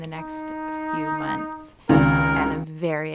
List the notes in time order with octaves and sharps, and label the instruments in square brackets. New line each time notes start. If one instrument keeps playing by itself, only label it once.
[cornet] D#4
[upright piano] G#1 C#2 [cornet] A#4